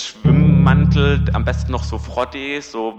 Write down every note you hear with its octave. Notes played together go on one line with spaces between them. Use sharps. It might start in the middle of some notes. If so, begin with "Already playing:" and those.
D1 D3 F3